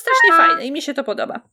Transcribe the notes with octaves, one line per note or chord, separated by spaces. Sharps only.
C5
A#5
E4